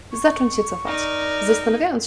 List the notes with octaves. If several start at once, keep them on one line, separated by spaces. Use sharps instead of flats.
C#6
D#4 A#4 D5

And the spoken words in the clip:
zacząć się cofać. Zastanawiając